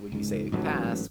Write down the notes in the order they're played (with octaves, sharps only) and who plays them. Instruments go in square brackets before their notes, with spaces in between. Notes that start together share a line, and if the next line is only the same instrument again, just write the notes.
[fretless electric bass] C#2 G#2
A1 G#2 F#3